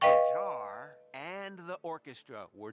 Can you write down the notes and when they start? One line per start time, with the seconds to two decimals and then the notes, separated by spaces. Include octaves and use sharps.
0.01 B4 D#5 F5 G5 C#6